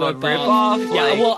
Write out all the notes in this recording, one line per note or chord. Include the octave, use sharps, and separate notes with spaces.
B3
A4